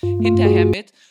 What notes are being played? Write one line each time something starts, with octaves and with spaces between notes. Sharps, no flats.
G2 F4
A3
F4
G2
F#4 G#4